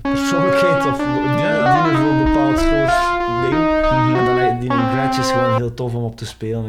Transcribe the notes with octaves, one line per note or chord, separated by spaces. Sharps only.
C#4
D4
F#4
F4
E4
D#4
D#4
E4
F4
F4
D#4
D#4
F#4
C#4
C4